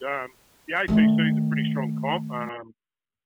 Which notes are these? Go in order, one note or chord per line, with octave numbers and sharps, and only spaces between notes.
D#3 A3